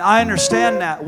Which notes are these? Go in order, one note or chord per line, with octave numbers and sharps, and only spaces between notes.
A5
F2
C#5
F4
C5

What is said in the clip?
I understand that.